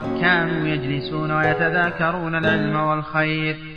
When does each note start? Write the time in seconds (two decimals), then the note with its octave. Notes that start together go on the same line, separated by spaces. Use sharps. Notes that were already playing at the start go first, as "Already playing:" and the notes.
0.01 D#2 F#3 C#4
1.43 G#4 B4 F#5
1.84 E2
2.43 G#3 B3 A4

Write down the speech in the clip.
كانوا يجلسون ويتذاكرون العلم والخير